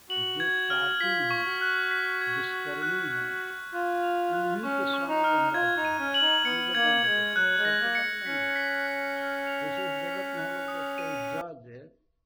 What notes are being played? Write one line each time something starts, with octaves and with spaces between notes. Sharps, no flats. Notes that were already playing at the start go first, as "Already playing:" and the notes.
F#4 F#7
G#6
F6
F4 B6
C#6
F#4
F#6
B6
G#6
G#6
F#6
F#6
B6
F4 F#6
F7
F#6
C#4 C#6
C#6
D#4
F6
F4 G#6
D#4
D#7
C#4
F#7
D#4
B3 C#7
A#3 G#6
G#3 G#6
F#3 F#6
G#3
A#6
A#3
C#7
C#4 B6
B6
F#6
F6
F7
F7
B6
F#6
D#6
D#7